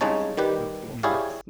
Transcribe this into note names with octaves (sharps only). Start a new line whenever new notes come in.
C2 C#3 G#3 D#4 C#5 A5
D#3 G3 G4 B4
E4 G4 G#4 C#5 D5 F5